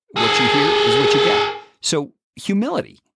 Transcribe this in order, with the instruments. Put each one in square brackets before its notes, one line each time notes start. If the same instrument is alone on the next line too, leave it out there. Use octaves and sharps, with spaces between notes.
[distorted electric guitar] G#4 A4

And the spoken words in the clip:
What you hear is what you get. So humility